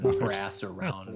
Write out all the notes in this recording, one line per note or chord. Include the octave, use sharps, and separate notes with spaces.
G4